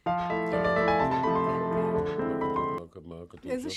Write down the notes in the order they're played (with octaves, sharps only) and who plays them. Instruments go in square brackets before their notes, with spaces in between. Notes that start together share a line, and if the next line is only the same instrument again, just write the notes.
[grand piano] F3 F5
A3 E4 E5
F3 D5
D5
A3 E4 E5
G#5
C3 A5
A5
F3 A3 B5
C6
C3
F3 A3
D3
G#3 C4 E4
D3 B5
C6